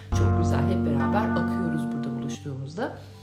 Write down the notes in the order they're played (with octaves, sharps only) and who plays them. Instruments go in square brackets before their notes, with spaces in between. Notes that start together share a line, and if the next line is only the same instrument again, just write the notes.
[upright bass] F#2 C#3 [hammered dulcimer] A#2
[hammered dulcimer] D4